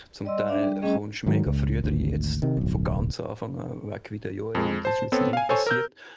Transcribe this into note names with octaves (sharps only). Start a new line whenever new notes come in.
G3 D5 D#5 C6 E6
D4 D5 E5
G3
G3 A3 C#4 G#4 D#5
G#2 D#3 F#3
C#2
G#1 D2
C3 D#3
D1 B1
F2 G#3
C5 A5
B3 C4 A4 C#5
F5 G#5
A4 C5 C#5 G#5 C#6
A#4 E6 G6